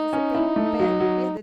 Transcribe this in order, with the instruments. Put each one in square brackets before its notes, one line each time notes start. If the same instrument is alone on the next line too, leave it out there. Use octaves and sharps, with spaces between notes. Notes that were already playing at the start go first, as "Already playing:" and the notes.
Already playing: [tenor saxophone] D#4
[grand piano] C#4
E4
A3
F#3
F#3